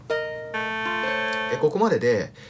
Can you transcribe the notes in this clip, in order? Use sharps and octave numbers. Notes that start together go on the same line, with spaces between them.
A#4 D#5
A3
F4
C5 C#5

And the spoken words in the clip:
えここまでで、